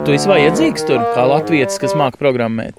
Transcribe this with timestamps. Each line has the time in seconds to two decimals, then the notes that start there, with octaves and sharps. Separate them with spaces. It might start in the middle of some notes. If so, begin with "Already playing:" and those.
Already playing: D2
0.08 D3
0.30 D2
0.51 D#3
0.73 D#3
0.94 A#3
1.15 D#3
1.37 G#2
1.59 G3
1.80 G3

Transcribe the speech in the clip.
Tu esi vajadzīgs tur, kā latvietis, kas māca programmēt.